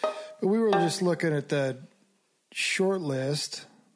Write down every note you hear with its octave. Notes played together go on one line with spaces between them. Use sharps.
D#5
G3